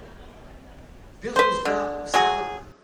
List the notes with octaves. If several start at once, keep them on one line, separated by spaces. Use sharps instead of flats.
B4 C5
D3
F#3 F#4 G#4